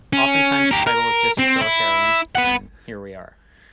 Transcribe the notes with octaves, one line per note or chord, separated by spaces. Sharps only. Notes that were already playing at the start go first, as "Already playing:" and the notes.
C#4
G4 A#4
A#4
C4
E4
B4 F#5